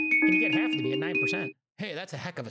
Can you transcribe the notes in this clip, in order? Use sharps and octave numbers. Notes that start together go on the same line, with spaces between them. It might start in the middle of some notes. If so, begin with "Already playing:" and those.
Already playing: D#4 D#7
C#7
D#4
D#7
D#4 F7
F7
G4
F7
G4 D#7